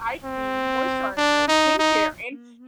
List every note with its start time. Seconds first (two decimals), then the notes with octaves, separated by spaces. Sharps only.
0.24 C4
1.17 D4
1.48 D#4
1.79 D#4